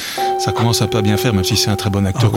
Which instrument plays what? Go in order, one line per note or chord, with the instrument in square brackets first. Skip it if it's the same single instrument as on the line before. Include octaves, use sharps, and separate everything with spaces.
[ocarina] F#4 [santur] G5